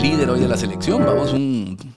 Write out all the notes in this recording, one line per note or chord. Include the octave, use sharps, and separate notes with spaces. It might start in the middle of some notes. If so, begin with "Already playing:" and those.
Already playing: F#2 E3 F#4
E4
D4
E2 C3 E3 E4